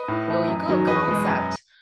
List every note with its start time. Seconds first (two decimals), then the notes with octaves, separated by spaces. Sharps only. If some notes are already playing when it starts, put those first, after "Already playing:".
Already playing: B4 D#5
0.08 A2
0.28 E3 A3
0.48 F#2
0.68 D#3 F#3
0.87 E2 B4 D#5
1.08 B2 G#3
1.27 F#2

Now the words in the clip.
有一个 concept。